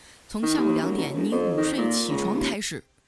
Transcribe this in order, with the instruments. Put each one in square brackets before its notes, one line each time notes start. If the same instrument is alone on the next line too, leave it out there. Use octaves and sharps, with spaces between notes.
[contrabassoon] D#3
D#2
F#2
A1
E1
F2
D#3
A#2
C#2
D#2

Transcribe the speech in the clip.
从下午两点你午睡起床开始，